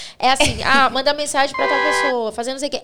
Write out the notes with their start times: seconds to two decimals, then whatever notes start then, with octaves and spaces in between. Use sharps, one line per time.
1.54 C6
1.59 B4
1.63 G4
1.68 B5
1.73 G#5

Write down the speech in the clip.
É assim, ah, manda mensagem pra tal pessoa, fazendo não sei o quê.